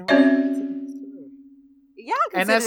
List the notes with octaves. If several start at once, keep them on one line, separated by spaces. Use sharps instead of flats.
C4 C#4 F#4 C#5 D5 E5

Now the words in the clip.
only L he took in his career. Y'all and that's